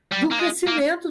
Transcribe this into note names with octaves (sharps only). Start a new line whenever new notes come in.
G3
A#3
G#3
A#3